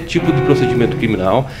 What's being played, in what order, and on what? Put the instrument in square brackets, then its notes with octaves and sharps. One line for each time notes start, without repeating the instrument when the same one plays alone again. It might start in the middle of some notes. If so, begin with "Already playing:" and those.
[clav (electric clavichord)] F2 F3 [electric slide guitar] C#3 E3 C4 [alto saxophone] F#4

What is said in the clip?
tipo de procedimento criminal.